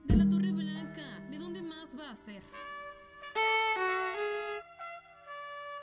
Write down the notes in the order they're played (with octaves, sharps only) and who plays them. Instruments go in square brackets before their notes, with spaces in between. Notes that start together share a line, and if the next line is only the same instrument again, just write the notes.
[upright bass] D#3 G3
[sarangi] A4
F#4
G#4